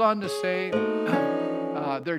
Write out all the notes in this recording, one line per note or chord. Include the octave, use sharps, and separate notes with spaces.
G#4 C#5
A3 A#3 D#4 F#4 A4 C5
E3 F3 C#4 D4